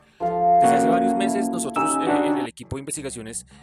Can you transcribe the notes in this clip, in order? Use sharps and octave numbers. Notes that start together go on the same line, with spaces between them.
F3 A4 F5
A#3 C#4 F#4
E4
C#4 D#4 G4 E6
D4 F#4